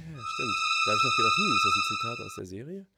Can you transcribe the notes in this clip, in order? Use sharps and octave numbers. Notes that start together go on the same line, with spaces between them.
D#6 E6